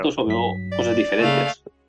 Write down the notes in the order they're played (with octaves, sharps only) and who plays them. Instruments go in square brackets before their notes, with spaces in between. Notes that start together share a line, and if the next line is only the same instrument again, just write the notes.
[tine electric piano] G2 F#3 B6
[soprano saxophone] D5
[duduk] C#3 [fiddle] A3 F5 [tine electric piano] A#3